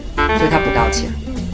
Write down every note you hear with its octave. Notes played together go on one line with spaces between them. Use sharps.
D3
A3
A3
G3